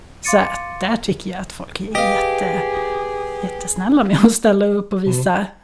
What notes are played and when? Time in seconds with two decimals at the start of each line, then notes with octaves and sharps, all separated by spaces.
0.24 F5 C6 D6 A6 C#7 D#7
1.95 G4 G#4 B4 D#5 F5